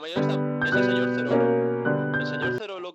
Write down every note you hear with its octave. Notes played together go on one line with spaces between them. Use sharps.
D3 G3 B3
G6
B2 G3 B3 F#6
B2 A#3 C#4
D3 G3 B3 F#6
G6
B2 G6